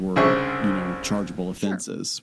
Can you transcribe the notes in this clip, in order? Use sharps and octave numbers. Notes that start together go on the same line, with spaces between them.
C2 C#3 D4 C5 E5 C#6